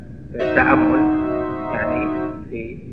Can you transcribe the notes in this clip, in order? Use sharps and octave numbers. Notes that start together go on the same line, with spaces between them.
D#4 F#4 C5 E5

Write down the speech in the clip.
تأمل يعني في